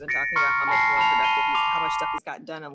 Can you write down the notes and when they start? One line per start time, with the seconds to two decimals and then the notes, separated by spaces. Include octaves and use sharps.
0.08 A6 A#6 C#7 D7
0.36 A#5 C6 C#6 F6 C#7
0.68 G#5 A5 B5 A#6 C7
0.97 A5 B5 F7
1.23 D#7 F7 G7
1.55 C6 D6 F7